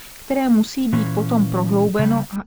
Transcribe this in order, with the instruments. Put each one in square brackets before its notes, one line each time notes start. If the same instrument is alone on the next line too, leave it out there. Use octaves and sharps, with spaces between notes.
[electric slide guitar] A#2 E3 C#4
C#3 G3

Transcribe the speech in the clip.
které musí být potom prohloubeno a